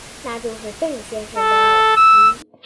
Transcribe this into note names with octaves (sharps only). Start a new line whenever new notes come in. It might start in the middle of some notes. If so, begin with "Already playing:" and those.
A4
E6